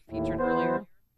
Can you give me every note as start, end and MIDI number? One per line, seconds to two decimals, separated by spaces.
0.10 0.37 39
0.10 0.37 45
0.39 0.76 40
0.39 0.76 59
0.39 0.76 72